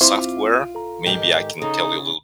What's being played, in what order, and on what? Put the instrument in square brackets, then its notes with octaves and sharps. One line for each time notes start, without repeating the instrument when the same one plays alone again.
[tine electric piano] C4 D6 [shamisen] E4 C5 [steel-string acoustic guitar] F4
[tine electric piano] A4 A#5
[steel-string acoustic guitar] G#2 D#3 G4
[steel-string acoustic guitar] C#3 [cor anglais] D#4 [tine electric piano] A4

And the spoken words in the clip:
software maybe I can tell you a little